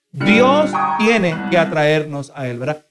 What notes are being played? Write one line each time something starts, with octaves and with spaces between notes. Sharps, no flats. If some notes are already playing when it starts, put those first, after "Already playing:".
A#2 D3 G3 F6 F#6 C#7
G5 A5 A#5 C#6 D#6 G#6
C2 F#6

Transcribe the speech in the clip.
Dios tiene que atraernos a Él, ¿verdad?